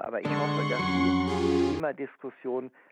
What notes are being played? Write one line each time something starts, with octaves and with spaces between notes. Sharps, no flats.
D3 G#3 D4 F#5 C6 C#6
F2 F#3 C#4
F4 G4 G#4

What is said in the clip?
Aber ich hoffe, dass die, die Klimadiskussion